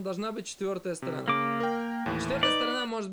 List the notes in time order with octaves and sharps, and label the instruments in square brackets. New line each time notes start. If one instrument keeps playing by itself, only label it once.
[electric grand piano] C3
[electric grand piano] C#3 [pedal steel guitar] A#3 D6
[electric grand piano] A#4 G5
D#2 A2 E3
[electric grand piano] D#4 B4 [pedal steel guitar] D5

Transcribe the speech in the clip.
должна быть четвертая сторона– Четвертая сторона может